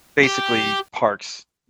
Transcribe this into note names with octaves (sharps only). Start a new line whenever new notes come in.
G4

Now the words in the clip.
basically parks